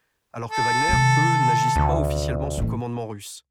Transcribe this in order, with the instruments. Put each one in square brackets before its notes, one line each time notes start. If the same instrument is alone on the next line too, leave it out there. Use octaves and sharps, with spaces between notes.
[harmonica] A4
[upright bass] C3 D#3
[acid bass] D2
[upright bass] A2 E3